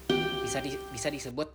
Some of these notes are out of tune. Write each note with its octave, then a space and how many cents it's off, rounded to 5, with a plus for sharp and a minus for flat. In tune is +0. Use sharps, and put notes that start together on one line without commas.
G4 +0 G5 +5